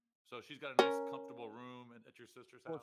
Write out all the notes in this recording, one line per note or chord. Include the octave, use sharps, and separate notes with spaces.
C#4 A#4